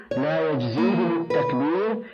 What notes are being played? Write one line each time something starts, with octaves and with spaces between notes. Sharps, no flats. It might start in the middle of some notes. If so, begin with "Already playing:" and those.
C#5
A#3
B4